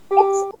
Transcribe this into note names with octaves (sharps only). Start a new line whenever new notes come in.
G4